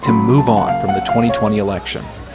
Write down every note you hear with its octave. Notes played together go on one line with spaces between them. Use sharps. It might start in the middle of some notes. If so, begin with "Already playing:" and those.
C6
C#3 F#3 B5
A5
F#5
F5
F#5
F5
C#5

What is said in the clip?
to move on from the 2020 election